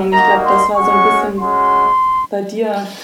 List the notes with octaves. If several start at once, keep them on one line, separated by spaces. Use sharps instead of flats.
A#3 D#4 F#4 A#5
C6
G#3 C#4 F#4 C#6
G#3 C#4 F#4 C6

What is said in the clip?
Und ich glaube, das war so ein bisschen bei dir.